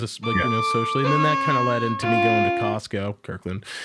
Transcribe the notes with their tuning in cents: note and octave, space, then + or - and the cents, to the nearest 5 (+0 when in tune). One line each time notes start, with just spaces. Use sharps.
A4 +15 D6 +5
C#4 -35 C#5 -30
C#4 +0 F4 +0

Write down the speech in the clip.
a like Yeah. you know socially, and then that kind of led into me going to Costco, Kirkland,